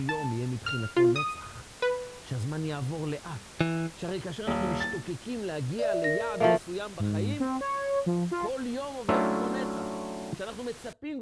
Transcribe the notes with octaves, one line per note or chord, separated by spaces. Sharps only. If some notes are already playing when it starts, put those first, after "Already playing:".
A5
F6
F4
D#6
B4
E3
D#1
A6
D5 E5
A#4 A#6
F3 A3 A#3
G#2
C4
C#5
F3
F4
F#3 A3 C#4 D4 E4 F4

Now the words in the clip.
יום יהיה מבחינתו נצח, שהזמן יעבור לאט. שהרי כאשר אנחנו משתוקקים להגיע ליעד מסוים בחיים, כל יום עובר כמו נצח. כשאנחנו מצפים